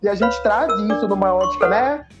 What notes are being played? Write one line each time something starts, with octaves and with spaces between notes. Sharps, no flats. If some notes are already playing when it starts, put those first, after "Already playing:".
B4 C#5 F5 B5
A#4 E6
D4 D5 D6
C6 C#6
A4 B4 C#5 F#5